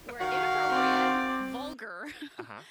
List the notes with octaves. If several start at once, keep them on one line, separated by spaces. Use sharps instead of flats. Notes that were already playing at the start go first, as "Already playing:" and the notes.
D#3 F#4 F5
C4 D5